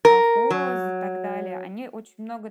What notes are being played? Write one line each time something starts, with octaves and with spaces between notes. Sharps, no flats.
A#4
F#3